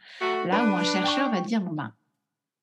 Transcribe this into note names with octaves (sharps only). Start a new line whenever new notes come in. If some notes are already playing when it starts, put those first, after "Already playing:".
A3 F#4
D4 B4
G5 C#6